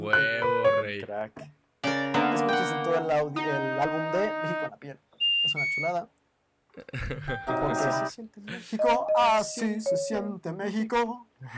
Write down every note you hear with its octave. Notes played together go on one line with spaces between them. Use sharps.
F#6
B4
C#5
C#3 A#4 D5
D3 A#3 B3 E5
F#5 G5
D#4
F7
C#7
G5
C3 F#3 D#4
C3 G3
B5
D#5
D#5
C#5